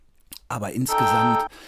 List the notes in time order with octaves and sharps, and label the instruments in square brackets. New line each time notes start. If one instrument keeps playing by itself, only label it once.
[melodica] D#4 A4 [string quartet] G5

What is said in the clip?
Aber insgesamt,